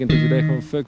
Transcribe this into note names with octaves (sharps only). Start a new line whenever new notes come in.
D#3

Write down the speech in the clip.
en dat je dacht van fuck,